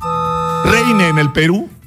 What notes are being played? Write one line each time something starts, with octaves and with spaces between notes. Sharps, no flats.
E3 A5 D#6 E6